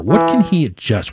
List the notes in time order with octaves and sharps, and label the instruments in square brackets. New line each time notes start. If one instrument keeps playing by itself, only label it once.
[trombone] E3